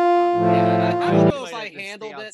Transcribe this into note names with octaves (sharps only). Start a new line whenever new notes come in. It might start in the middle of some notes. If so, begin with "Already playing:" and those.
Already playing: F4
A2 F3 A3
A2 E3 G3